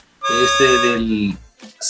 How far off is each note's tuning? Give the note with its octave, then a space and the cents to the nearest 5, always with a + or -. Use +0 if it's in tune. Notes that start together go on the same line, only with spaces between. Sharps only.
C#5 +0 D#6 -35